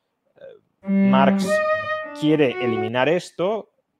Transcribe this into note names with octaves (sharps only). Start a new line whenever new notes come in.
G3
D#5
D4
F#4